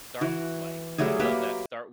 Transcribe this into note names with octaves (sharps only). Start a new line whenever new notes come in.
E3 F#4
F#3 G3 A3 G#4
F#3 A#3 G4 B4